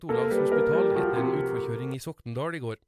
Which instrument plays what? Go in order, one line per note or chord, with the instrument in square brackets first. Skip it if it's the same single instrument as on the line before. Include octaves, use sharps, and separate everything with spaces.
[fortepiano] A#3 [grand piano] A4
[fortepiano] G3 [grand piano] B4
[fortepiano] A#3 [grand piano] A#4
[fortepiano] G3
[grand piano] G4
[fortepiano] F3 [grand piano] F#4
[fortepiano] C3